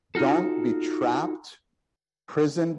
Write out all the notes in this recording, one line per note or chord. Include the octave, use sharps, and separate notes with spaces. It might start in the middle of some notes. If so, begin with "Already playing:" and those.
D#4 F4 F#4 A4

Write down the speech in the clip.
don't be trapped, prisoned